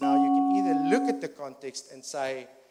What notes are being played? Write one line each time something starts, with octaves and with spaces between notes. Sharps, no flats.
C#4 F#5